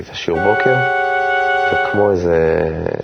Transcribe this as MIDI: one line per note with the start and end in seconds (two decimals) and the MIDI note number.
0.35 2.13 67
0.35 2.13 68
0.35 2.13 73
0.35 2.13 78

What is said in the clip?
את השיעור בוקר, וכמו איזה